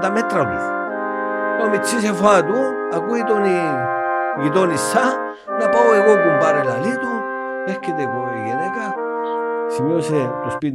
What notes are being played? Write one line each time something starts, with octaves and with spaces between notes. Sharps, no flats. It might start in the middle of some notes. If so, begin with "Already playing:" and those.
Already playing: G3 D4 F4 C5 F5
G#3 C4 D#4 G4 C5
C4 D#4 G#4
F4 C5 D#5 G5
A#3 D#4 G#4 C5 F5
G#3 C4 G4 D5
C4 G4 C5
C4 G4 C5 G5
A#3 D#4 A#4
D4 F4 C5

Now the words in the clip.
τα μέτρα τους. Ο Μιτσής εφά του, ακούει τον η γειτόνισσα, να πάω εγώ κουμπάρε λαλί του, έρχεται η γυναίκα, σημείωσε το σπίτι